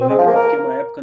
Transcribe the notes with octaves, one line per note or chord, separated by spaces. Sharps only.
C4
G#3
F3
A#3
A#4